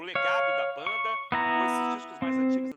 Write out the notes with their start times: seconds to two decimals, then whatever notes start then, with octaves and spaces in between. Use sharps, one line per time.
0.15 C#5 F5
0.87 C#6
1.32 B3 E4 A#5
2.22 C4